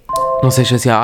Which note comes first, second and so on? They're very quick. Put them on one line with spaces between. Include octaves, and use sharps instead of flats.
C6 E5 C5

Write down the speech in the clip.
no sé, yo decía,